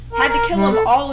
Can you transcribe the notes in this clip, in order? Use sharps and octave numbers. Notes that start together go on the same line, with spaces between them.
A#4
A#4
G3
A4